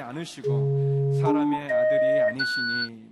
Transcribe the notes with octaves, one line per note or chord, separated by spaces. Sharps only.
C#3
D4
D#5
F#6